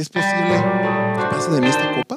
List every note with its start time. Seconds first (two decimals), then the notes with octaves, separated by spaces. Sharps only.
0.16 G3
0.49 A#2 F#3 F4
0.83 A3 E4 D#5
1.17 D4 F#4 C5
1.63 D#3 D4 C5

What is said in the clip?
es posible, que pase de mí esta copa?